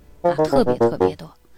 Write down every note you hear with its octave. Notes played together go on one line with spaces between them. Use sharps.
F3
D#3
C#3
B2
A#2
F#2